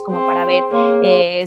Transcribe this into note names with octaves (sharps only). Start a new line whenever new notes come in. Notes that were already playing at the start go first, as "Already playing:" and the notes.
Already playing: G#4 C5 G5 C6
C4
A#3 G#4 C#5 F5 C6